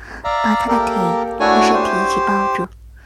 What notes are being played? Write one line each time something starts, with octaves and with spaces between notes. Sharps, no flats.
D5 E5 F5 A#5
A#3 G4 A4 A#4
A3 D4 E4 F#4 C#5 G#5
G4 C5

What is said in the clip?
把他的腿和身体一起抱住，